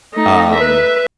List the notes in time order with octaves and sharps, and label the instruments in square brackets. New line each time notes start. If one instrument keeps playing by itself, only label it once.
[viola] A3 D#4
B4 E5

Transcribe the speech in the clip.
Um,